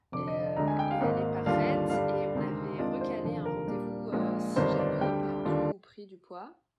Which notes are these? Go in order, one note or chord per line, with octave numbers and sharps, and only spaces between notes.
F1 F2 D3 D6
D#5
D5
D2 D3 G#3 A#5
G#5
G5
F5
G#1 G#2 D#3 A#3
D#2 D3 G3 D4 F4 F5
G2 D3 G3 F5
D2 C3 D#3 G#3 C4
F2 D#3 G#3 D4 F4 D5
C5
F1 D#2 D3 F3
A#4
A#2 G3 D4
A#1 A#2 G#3
G1 F2 D#3 G3 D4 C5
D5
D2 D3 G3 G5
D#2 D3 G3 D4 F4